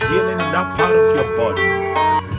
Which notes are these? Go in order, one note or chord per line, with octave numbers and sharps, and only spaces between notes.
A3
C#4
A3
A3
G4
D#4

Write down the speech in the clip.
healing in that part of your body.